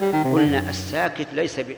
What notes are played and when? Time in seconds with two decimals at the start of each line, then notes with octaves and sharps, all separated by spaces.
0.01 G3
0.13 D#3
0.24 C3
0.36 D3
0.47 F#2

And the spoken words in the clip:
قلنا الساكت ليس